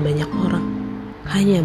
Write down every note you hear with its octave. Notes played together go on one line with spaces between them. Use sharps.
A#5
A#2 G#3 C4 D#4 C6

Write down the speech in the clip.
banyak orang, hanya